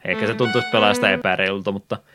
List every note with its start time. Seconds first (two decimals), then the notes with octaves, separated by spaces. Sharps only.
0.12 A3
0.42 F#5
0.74 B3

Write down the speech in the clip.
Ehkä se tuntuisi pelaa sitä epäreilulta, mutta